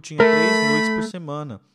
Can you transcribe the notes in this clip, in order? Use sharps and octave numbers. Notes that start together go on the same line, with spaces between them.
A3 A#4 B5